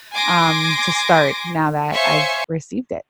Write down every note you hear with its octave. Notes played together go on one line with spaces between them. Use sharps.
G#5 C6 D6 A#6
C5 C#5 E5 F5 G#5 C#6